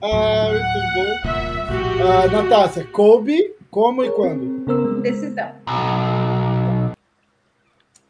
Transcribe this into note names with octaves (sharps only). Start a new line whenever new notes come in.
D2 A2 F#3
F#5
D#1 C2 A#2 E5
A#1 A2 F#4 G4
G#4 A#4 C#5
C4
C#3 B3 A#4 C5 E6
G#3
B1